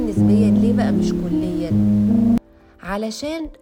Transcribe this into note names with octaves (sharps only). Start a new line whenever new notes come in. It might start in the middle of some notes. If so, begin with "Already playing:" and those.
Already playing: D#4
G#2
B3
F3
D#4
G#2
A#3